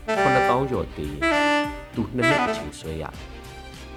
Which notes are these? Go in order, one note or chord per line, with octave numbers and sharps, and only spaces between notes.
A3
G3
E4
D4
E4
D4
B3
A3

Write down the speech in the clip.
9000ကျော်သေရင် သူနှစ်နှစ်အချိန်ဆွဲရ